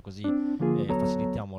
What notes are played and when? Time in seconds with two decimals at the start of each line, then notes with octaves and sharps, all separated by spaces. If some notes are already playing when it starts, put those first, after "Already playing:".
0.24 C4 D4
0.60 D3 F3 A#3 F4 G#4
0.89 D2 F#3 B3 A4 C#5 A#5